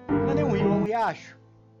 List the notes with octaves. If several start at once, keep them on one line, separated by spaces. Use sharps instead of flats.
G#1 G2 D3 G3 A#3
E3 G3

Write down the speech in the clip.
Não é nem um rio, é um riacho.